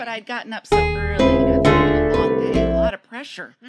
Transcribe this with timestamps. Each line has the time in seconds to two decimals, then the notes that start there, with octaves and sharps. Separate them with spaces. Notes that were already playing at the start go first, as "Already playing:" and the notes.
0.72 D1 D#2 D#3 G#4
1.19 C#2 C4 E4 B4
1.65 D3 A3 F4 G#4
2.14 C2 B4
2.54 A#1 F3 C4 E4